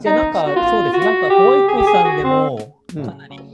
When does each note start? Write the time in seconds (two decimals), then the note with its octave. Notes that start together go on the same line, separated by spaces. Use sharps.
0.06 D#4
0.46 F#4
0.56 F4
0.93 F#4
1.30 G4
1.68 G#4
1.77 G4
1.87 G#4
2.05 F#4
2.24 C4